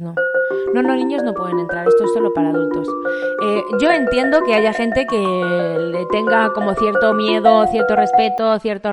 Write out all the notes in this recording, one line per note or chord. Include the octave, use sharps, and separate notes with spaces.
C5
C5
G4
G4
E4
E4
D5
G#4
F4
C#5
A#4
F4
F4
D4
B4
F4
G#4
C5
C5
G#4
F#4
B4
E5
B4
E5
F#4
E5
E5
E5
C#6
C#6
C5
D5
B4
F#4
F#4
C5
G#4
E5
G#4
C5
G#4
F4
F5
F#5
B4
F#5
F#5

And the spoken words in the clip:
no? No, no, niños no pueden entrar, esto es solo para adultos. Eh, yo entiendo que haya gente que le tenga como cierto miedo, cierto respeto, cierto